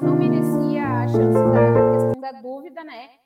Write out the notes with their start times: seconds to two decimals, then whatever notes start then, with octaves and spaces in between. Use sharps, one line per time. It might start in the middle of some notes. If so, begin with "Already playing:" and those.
Already playing: C3 D#3 D4 F4
0.23 A#3
0.53 D4
0.84 A#2
1.14 A3 F4 A4
1.35 A4 C5
1.45 A#2
1.55 A#4 D5
1.75 A#2 A4 C5